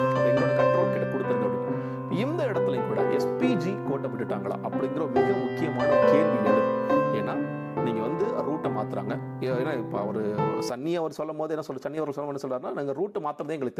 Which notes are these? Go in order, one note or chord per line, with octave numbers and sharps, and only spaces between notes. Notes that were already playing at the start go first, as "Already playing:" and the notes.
Already playing: C3 C5
D5
C3 D5
C5
G3
B3
C3
C3
G3 B4
A4
B3 G4
G4
C3 F4
C3
G3
C4
B2 G4
B2
D5
C5
A3 B4
C4 C5
D3 C5
D3
F3 A4
B3
C3 G4
C3
E3
G3
E3 A4